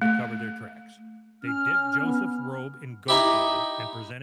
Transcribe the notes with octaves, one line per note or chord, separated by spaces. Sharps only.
A3
C#4 F6
B3
D#4 E4 G4